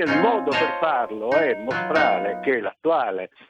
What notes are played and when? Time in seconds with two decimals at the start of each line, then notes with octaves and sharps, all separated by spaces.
0.06 C4 C#4 D#4 F4
0.52 C5 C#5 D#5 F5 A5
1.31 D#4
1.70 F#3 F4 B4
1.95 A#3 B3 D#4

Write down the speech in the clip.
Il modo per farlo è mostrare che l'attuale